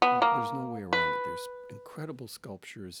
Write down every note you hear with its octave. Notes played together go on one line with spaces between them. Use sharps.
B3
A#3
B4